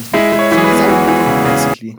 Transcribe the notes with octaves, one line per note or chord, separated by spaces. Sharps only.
G#3 E4
G#3
C#5
E3
G#4
B4
E2
E3 F#4
E3
C#3
C#3